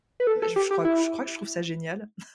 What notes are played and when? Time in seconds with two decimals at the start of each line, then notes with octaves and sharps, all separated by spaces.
0.20 B4
0.27 A4
0.42 A4
0.56 G4
0.71 G4
0.85 E4